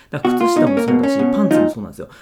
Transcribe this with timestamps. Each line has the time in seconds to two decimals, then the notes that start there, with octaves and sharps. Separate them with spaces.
0.25 B2 F#4
0.41 F4
0.56 B2 D#4
0.67 C#4
0.77 A#3
0.88 B2 A#3
1.03 C#4
1.19 B2
1.51 A#2 F3 D#4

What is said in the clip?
だから靴下もそうだしパンツもそうなんですよ。